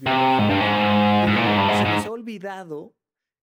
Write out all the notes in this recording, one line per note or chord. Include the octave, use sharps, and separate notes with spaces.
C3
G#2
G2
G#2
G#2
A#2
G#2
G2
G#2
G#2